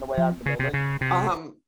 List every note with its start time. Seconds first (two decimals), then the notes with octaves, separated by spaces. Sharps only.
0.17 F3
0.46 C#3
0.59 C3
0.74 C#3
1.01 C3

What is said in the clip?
the way out of the building. um